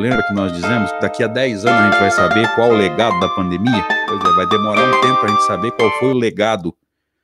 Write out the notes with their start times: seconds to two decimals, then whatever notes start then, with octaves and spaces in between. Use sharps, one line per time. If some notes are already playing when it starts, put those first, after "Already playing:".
Already playing: A4 D#5
0.11 F5
0.37 D#5
0.63 D#4 A4 D#5 F5
1.66 F4 A4 D5 F5
1.92 F5
2.18 D#5
2.31 F5
2.44 A5
2.70 F4 C5 D#5
3.01 A#5
3.11 C6
3.21 D6
3.67 G5
3.73 D#4 A4 D#5 A5
3.90 A5
4.08 D6
4.21 D6
4.25 D#6
4.51 D6
4.76 D#4 G4 C5 D#5 D6
4.93 C6
5.02 D6
5.28 D6
5.79 A4 D5 C6